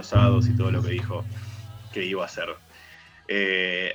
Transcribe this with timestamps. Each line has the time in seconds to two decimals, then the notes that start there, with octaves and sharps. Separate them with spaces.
0.15 G2 A#2 B3